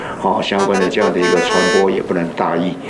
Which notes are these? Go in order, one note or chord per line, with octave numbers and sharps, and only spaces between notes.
G3
B3
A3
A3
A3
B3
A3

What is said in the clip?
好，相关的这样的一个传播也不能大意，